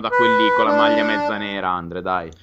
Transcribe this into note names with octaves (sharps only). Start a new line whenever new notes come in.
B4
D4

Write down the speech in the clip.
da quelli con la maglia mezza nera, Andre, dai.